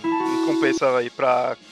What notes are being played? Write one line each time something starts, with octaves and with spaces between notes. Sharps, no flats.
E4
A5
F#4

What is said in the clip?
não compensa ir pra